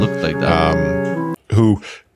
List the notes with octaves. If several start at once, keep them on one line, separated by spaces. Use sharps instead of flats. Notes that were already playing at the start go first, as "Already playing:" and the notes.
Already playing: C3 F#3 C#4 G#4 C#5
C3 F#3 C#4 G#4 C#5
E3 C4 E4